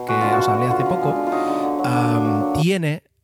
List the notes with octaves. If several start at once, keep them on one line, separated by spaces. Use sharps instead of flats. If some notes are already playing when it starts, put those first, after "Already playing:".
Already playing: B2
G#3 F#4
D3 F4
F#4
D3
D3
D3 F4
D3
G#3
D3
F4
F#3 D#4
D3
D3
F#3
D3 D4
A#3
F#3
F#3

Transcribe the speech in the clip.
que os hablé hace poco, tiene